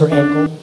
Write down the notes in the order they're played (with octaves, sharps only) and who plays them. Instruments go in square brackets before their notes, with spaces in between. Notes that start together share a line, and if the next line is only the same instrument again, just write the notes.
[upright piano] D4